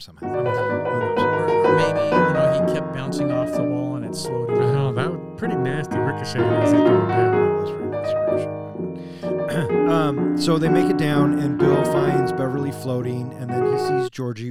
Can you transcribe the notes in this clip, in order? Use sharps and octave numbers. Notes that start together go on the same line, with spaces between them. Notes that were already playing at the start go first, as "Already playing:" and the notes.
G#2 D#3 F#4
D5
B4
B4
G#2 D#3 D5
B4
A#4
G#2 D#3 B4
A#4
A#4
G#2 D#3 B4
D5
D5
F2 D#3 B4
D#5
D#5
F2 D#3
F2 D3
D5
D#5
D#5
F2 D3 D5
F#2 D#3
A#4
F#2 D#3 G#4
F2 D#3
F2 D#3 F#4
G#2 D#3
G#2 D#3 F4
D#4
D4
D#4
F#2 D#3 F4
F#4
F#2 D#3 G#4
G#2 D#3
D5
D#5
D#5
G#2 D#3 D5
F2 D#3
F2 D#3 D5
D5
A#4
F2 D3 G#4
F2 D3
F2 D3 F#4
F2 D3
F2 D#3 F4
D#4
D#4
F4
F2 D#3 F#4
G#2 D#3
G#2 D#3
G#2 D#3 F#4
G#4
F#4
F#4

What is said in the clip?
somehow. somehow. Who knows? Or, or maybe you know he kept bouncing off the wall and it slowed him I know down. that was pretty nasty ricocheting as he's going down. That was pretty nasty ricochet going down. um, so they make it down, and Bill finds Beverly floating, and then he sees Georgie.